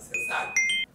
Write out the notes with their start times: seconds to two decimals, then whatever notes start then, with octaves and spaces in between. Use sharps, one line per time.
0.14 D#7
0.56 C7
0.69 G7